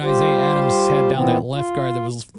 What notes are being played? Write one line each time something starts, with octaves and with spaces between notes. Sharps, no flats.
G3 F4 G4 C5
A#2 E3 B3 C4
F4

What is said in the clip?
Isaiah Adams had down that left guard that was